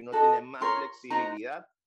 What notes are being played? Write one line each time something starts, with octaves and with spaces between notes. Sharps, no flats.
F#4 A4 D#5
F4 A#4 C#5 C6
D#4 F#4 C5 A#5